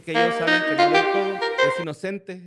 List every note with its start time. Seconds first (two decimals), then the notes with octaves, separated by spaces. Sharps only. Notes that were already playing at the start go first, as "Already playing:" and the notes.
0.15 A#3
0.47 D#4
0.79 F4
0.94 G4
1.41 A#4
1.58 C5